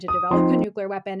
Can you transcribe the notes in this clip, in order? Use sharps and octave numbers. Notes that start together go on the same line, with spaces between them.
D#6
F3 C4 D#4 C6